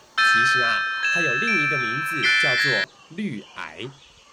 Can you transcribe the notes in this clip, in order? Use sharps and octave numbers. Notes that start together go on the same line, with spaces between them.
E6 G6 A6 D#7
G#6 E7
D7
F#6 A6 B6 C7 D7 G7
G#6 A#6